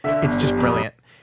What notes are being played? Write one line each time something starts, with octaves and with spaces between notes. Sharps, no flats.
D3 E5
G1
G3
F2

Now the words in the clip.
it's just brilliant.